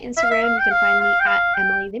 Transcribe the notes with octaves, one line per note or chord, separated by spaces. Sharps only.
E5
F5
E5
F5
G5
F5
F5
G5
F5
G5